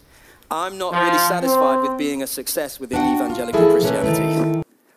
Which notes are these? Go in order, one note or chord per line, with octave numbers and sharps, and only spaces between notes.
F3
C4
D4 F#4 F#5 G5
F4
E3 F3 E4 G#4 A4
A3 A#3 C#4 B4
D#3 E3 A3 E4